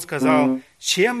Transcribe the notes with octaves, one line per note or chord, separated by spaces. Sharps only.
C3